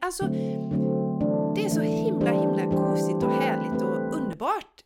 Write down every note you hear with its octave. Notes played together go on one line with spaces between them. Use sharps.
D3 F#3 A3 C4
D3 F#3 A3 C4
E3 A3 D4
E3 A3 D4
E3 G3 D4 G4 C5
E3 G3 D4 G4 C5
A3 C4 G4 B4
A3 C4 G4 B4